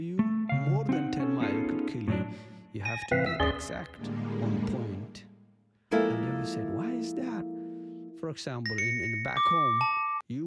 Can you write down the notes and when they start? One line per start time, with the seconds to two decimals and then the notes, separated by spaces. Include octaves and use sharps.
0.19 A3
0.49 C#3 F5
0.89 C4 D#4 F#5
1.20 C#4 A4
1.41 B3 C#4 D#4 F4 G#4 A4
2.08 A2 F#3 D4
2.85 G#5 A#6
3.12 C3 E3 C4 B4 E5 F5
3.26 E5 E6
3.40 D#2 C#4 G#4 D5 C6
3.95 A2 D3 G3 G#3 A#3
5.91 F3 G#3 A#3 E4 A4
8.66 A#6
8.78 C#7
9.37 D6
9.81 A5